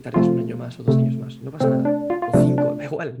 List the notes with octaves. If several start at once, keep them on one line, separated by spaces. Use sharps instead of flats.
C3 F3 A3 F4
C3 A3
C3 A3 C4
D4
F4
F4
C3 F3 A3 D4
D4